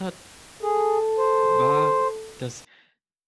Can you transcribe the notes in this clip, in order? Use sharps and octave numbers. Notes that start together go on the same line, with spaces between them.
G#4 A4
C5